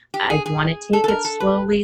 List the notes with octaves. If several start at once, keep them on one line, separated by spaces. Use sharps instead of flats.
G4
G#4
G#4
A4
A4
A#4
A4
B4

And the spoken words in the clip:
I want to take it slowly